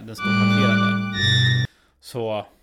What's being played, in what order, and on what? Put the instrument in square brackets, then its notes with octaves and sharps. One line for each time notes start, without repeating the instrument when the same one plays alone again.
[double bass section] A2 G3 [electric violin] D6 F#6
[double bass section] G1 B2 [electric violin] A6 A#6